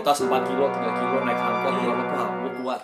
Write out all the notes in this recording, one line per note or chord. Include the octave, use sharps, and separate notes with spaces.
B2 F#3 B3 G4 F5 D6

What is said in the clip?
tas 4 kilo 3 kilo naik angkot Iya. gak apa-apa gue kuat